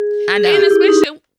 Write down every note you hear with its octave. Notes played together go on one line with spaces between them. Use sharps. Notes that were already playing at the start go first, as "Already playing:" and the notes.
Already playing: G#4
G#4
G4
E4
D#4